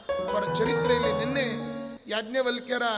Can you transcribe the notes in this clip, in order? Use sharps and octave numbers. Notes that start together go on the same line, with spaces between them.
C#5
F#3
B4
E2 B4
A#4
E2
B4
D3 C#5
A#3
C#4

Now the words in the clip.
ಅವರ ಚರಿತ್ರೆಯಲ್ಲಿ ನಿನ್ನೆ ಯಾಜ್ಞವಲ್ಕ್ಯರ